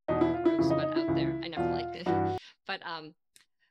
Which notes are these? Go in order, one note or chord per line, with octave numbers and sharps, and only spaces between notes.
E2 B2 D#4
E4
F4
E4
F2 C#3 E3 E4
D#4
D#4
E4
C#2 C#3 E3
E2 B2 F4
G2 E3 F#4